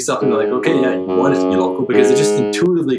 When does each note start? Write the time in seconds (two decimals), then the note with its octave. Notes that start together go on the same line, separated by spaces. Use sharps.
0.21 G#2
0.65 F#2
1.08 F#2
1.93 G#2